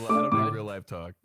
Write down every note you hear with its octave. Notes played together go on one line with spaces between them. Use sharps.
A3 D4 D6
A2 D6